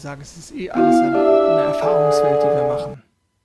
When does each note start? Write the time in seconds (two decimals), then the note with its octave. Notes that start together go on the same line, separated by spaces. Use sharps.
0.75 B3 E4 F#4 F5
1.14 D4 G4 E5
1.82 D3 G#4